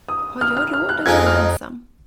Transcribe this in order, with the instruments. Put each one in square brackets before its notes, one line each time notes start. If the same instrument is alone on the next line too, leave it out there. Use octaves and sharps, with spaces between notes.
[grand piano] D#6
F6
F6
F6
F#6
[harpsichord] F2 F3 G#3 D#4 [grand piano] G#6
[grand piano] F6